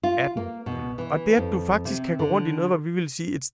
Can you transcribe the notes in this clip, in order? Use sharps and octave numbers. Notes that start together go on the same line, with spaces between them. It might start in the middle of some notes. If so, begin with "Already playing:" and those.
F4
A#3
B2
E3
F2
C3
D3